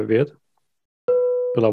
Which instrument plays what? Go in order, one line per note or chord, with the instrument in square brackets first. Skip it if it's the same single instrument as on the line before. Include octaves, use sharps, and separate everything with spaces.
[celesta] B4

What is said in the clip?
ver, pela